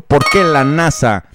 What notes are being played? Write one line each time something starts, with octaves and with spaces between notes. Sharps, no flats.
D#5
C#6
D#5